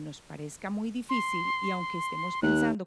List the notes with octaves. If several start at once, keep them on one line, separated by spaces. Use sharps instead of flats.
C6
D#2 F#6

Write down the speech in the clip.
nos parezca muy difícil y aunque estemos pensando